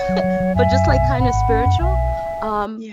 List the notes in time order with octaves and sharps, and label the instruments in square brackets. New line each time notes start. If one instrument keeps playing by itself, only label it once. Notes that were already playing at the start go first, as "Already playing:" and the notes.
Already playing: [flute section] C#5 F#5
[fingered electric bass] F#3
F#3
F#3
[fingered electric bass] F#2 [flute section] E5 G#5
[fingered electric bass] F#2
B1
B2
[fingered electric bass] G#1 [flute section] F#5 B5
[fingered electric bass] G#1
C#4
F#2
[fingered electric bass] B1 [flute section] E5 G#5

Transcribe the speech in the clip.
but just like kind of spiritual. Um, yeah.